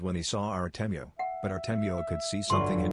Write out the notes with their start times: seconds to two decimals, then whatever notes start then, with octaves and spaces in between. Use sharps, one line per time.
1.19 E5 F#5
2.50 G1 F#3 F4 C6 C#6